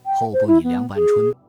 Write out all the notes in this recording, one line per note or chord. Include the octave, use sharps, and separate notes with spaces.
G5
C5
E4
B3
G#4